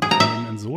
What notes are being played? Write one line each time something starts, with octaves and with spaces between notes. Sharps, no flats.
G#4
A#5
E5